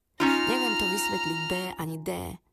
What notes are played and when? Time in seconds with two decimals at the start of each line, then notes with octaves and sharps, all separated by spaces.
0.20 C#4 D#4 F4 A#5 F6